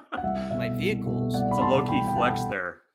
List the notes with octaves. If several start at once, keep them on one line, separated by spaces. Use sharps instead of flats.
F#5
C2 E5
B2 A3 E5
C2
B2 A3
C2 D5 F#5
B5
B2 A3 A5 C6
C2 G5 B5
G5
B2 A3 F#5 A5